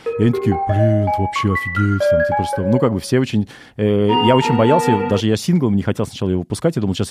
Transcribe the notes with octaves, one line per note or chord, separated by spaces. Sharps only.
A#4
G4
G5
D#5
G#5
C#6
B6
F6
D5
G#6
G#5
C#5
B3 G#4 A#5
B3 A#4 A5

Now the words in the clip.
и они такие, блин, это вообще офигеть, там, типа, что, ну, как бы все очень... э, я очень боялся, даже я синглом не хотел сначала его выпускать, я думал, сейчас